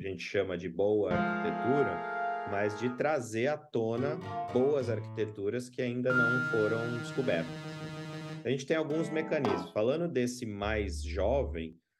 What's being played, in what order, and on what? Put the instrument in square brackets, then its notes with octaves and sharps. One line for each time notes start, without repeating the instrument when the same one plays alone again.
[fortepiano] F3 [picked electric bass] G#3 [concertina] A3 G#4 A#4 [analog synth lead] F5
[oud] C3 F#4
D3 A#3 F4
B2 D#3 C#4
A2
[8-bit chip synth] D#3 [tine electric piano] F6
[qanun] G3 A3 G4
[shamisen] C#3 [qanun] E4 D5
[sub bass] D2